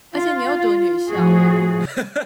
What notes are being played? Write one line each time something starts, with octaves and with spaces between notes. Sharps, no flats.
F4
A2 F3 F#4 G#4